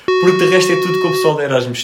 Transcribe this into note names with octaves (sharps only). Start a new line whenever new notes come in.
F#4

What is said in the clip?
Porque de resto é tudo com o pessoal de Erasmus.